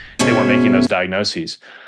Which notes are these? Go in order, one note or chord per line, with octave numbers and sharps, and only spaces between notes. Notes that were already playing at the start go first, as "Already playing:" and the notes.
D2 G#2 B2 C#4 E5